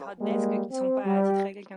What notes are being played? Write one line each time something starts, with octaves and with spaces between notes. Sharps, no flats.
G3 G#3 A#3
C4
G3